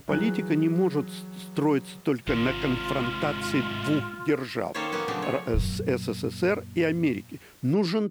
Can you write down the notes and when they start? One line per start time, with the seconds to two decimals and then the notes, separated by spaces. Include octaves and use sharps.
0.08 E3 F#3 G#4 F#6
2.27 G#1 G#2 C3 F4
4.74 D#3 A#3 C#4 A4 C5 C#5
4.92 A#3 B3 C#4 F#4
5.08 C#3 F3 F#3 A3 C4 D4
5.22 C#5
5.54 F#2 A#2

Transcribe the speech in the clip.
политика не может строиться только на конфронтации двух держав э, с СССР и Америки. Нужен